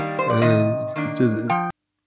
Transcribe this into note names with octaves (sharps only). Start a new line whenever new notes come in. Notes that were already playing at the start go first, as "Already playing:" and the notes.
Already playing: D#3 G3 A#3
C5
D5
C3 D#3 D#5
D#3 A#3 D4
F3 G5